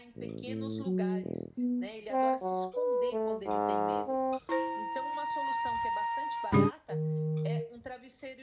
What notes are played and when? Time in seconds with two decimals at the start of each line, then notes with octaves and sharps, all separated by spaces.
0.15 A1
0.47 A2
0.85 F#3
1.23 E1
1.58 B3
2.11 C4
2.42 F#3
2.75 B4
3.12 A3
3.47 G#2
4.07 C4
4.49 E4 C5 A#5
6.52 G#2 C#3 G3 D4 G#4 B5 D#6
6.91 D#3